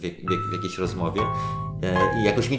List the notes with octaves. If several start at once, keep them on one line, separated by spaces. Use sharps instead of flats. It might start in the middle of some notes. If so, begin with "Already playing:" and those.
G#2 E6
A1 G2 A#2
D#1 G#1 C3 C#6
C5 G#5 C6